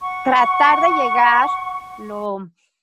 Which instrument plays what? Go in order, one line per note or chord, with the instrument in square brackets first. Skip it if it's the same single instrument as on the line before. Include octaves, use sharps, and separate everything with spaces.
[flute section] F#5 C#6